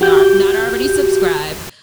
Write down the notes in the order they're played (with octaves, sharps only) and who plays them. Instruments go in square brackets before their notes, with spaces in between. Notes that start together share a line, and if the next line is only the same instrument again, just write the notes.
[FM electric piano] F#4 G4 G6